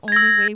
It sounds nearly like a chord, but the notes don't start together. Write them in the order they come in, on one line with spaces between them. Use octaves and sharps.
G#6 A#6 E6